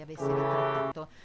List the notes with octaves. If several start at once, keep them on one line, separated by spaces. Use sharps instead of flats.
C#3 E3 A3 G4